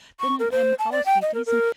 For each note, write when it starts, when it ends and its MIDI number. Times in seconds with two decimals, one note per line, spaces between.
0.20 0.35 85
0.39 0.49 70
0.51 0.75 72
0.79 0.90 81
0.92 1.04 74
1.06 1.18 79
1.22 1.34 75
1.34 1.42 70
1.46 1.69 70